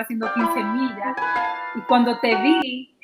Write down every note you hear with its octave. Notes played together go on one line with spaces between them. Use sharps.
D5 F5 G5
E4 B5
B4 G#5
F5 A5
A#5
F#4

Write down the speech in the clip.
haciendo 15 millas y cuando te vi,